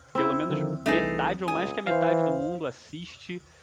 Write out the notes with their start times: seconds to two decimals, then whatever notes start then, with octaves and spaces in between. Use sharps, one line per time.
0.15 C4 E4
0.50 D3 D#3 F3
0.86 C2 E3 A3 D#4 G#4
1.48 C#2 G#5 D#6
1.87 E3 C5 F5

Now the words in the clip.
pelo menos metade ou mais que a metade do mundo assiste